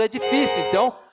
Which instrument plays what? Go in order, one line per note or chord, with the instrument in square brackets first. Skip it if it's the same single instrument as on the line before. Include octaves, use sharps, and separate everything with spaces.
[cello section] G#4 A#4 [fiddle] C5 F#5